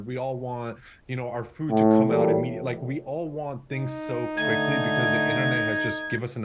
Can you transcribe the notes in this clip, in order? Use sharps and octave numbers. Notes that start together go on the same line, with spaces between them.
A2
E3 F#3 G3 A#3 A4
D#4
D3 A3 G#6